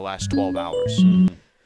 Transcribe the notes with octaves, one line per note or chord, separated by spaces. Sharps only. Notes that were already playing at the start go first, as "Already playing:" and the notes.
G2
C#4
D5
B4
A2
F#3
F#3